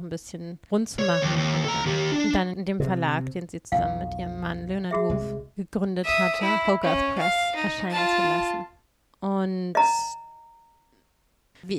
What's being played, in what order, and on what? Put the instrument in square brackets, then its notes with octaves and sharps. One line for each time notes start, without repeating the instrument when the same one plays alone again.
[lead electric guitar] C#5
D#2
D#2
A4 A#5
D#3 G4
D4
[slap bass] C3
[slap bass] B1 F2 B2 [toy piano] F5
[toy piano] F#4 G#4 E5
[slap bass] C2 G#3
[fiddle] E5 D#6
E4
C#4
F5
D#4
F4 A5
[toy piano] D#5 A#5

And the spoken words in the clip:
ein bisschen rund zu machen und dann, und dann in dem Verlag, den sie zusammen mit ihrem Mann Leonard Wolf gegründet hatte, Hogarth Press, erscheinen zu lassen. Und wie